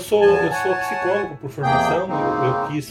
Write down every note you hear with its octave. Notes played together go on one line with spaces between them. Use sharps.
E2 F3 G#5 A5
C#5 F#5 G#5 A5
E2 C3 A#3 G#4 G5 G6
C#3 G#3 A#3 C4 D#4